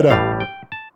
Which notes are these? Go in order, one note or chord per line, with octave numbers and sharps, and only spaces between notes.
A1 A2 G3 F5
G5
A5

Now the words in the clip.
Guaíra.